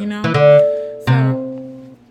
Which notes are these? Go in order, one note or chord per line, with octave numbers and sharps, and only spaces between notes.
E3
D3
C3